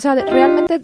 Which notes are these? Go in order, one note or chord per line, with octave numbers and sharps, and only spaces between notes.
G4
D#4
F4
G4